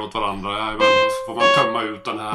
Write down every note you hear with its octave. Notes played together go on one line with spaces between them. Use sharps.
C5
C#5